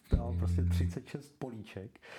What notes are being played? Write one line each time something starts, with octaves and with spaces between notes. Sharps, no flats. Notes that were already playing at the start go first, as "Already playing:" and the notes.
F2